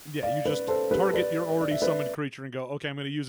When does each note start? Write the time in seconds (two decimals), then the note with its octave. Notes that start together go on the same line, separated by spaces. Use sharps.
0.22 D5 F5
0.45 B4 D5
0.67 A4 C5
0.91 G4 B4
1.14 B4 D5
1.61 D5
1.71 E5
1.82 B4 D5